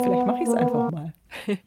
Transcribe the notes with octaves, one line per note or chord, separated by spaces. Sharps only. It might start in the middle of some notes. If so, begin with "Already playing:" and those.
Already playing: B3
A#3
B3
A#3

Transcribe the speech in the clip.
Vielleicht mache ich es einfach mal.